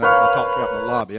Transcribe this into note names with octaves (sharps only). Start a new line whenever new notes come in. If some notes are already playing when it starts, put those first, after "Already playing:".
A#4 B4 C#5 F5